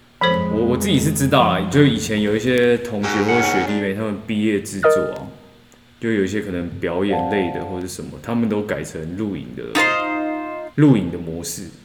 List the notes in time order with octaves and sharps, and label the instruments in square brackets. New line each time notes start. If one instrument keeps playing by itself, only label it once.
[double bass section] F2 G#3 [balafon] F3 A4 C5 [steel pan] B5
[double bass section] F#2 [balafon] F3
[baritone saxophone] G#2 [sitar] F#4 G4 A#4
[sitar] D#2 C#4 [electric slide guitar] F#5
[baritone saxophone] G#2 [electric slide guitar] D4
[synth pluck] A#4 D#5 D#6 F6 A6
[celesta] C5 D5 F5 F#5 A5
[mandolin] D#4 F4 C5 C6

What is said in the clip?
我我自己是知道啊，就以前有一些同学或学弟妹，他们毕业制作啊，就有一些可能表演类的或者什么，他们都改成录影的录影的模式。